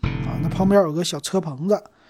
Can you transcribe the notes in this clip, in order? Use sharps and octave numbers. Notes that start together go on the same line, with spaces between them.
F1 A2 D3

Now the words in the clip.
啊，那旁边有个小车棚子，